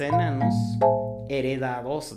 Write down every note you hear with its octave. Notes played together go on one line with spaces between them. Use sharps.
A#2 F5
A2 G3 A#3 F5
G#4 C5 E5 G#5 A5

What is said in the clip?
enanos, heredados